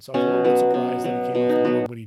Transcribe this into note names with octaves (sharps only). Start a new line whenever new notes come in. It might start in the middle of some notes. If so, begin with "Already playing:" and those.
B2 C#4
F#3 B3
B2
F#3 B3
B2
D#4
F#3 B3 F#4